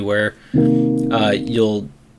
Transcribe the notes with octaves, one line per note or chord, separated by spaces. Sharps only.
C3 D#3 A#3